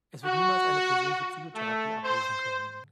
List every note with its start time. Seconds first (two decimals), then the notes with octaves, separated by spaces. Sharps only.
0.24 F#4
1.55 A3
2.04 C5